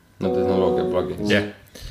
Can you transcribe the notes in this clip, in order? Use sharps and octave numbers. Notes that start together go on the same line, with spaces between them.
F#3 B3
G#2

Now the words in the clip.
no tehnoloogia blogis. jah.